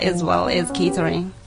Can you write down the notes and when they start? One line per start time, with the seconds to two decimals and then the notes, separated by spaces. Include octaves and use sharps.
0.04 F3
0.29 F#5
0.46 B3
0.70 C#4
0.87 G4